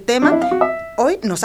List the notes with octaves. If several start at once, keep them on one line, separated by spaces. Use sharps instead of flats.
D4
E4
F5
F#4
E5